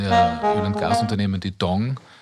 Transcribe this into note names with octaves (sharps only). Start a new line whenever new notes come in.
A#3
G#3
G#3
A#3